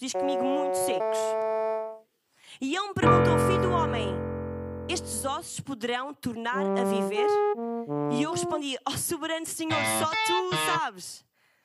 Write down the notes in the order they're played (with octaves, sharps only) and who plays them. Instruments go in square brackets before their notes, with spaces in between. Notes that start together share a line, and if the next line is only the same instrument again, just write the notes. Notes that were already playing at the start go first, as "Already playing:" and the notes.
[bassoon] F#3
A3
[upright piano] F1 D6
[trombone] G3
G#4
A#3
D3
F4
[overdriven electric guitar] A2
A4
D#3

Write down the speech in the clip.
Diz comigo, muito secos. E ele me perguntou: Filho do homem, estes ossos poderão tornar a viver? E eu respondi: Ó oh, soberano Senhor, só tu sabes.